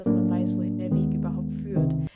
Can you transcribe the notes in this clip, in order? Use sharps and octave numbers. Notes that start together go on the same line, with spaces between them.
A2 F#3 A#3 D4
D#2 D#3 G#3 B3
C#2 C3 D#3